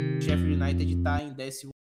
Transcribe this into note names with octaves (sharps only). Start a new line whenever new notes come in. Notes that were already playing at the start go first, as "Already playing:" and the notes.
Already playing: C3 D#3
F2